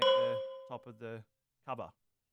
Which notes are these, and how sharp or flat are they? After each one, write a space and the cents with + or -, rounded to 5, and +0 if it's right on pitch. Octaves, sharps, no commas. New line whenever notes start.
C5 +25 C6 -45